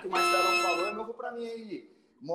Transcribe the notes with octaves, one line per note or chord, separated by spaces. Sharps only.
F4 E6